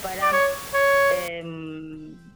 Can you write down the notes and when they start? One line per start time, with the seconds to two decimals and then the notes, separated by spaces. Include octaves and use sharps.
0.22 D5
0.33 C#5
0.74 C#5